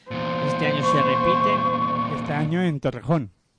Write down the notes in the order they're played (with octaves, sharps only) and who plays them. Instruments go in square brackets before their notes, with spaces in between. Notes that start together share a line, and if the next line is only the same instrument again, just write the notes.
[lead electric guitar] E2 A#2 [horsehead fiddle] C5
[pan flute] C#6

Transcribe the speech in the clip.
Este año se repite. Y este año en Torrejón.